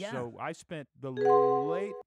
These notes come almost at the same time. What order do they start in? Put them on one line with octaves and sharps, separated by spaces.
G#4 B4 F#5 C6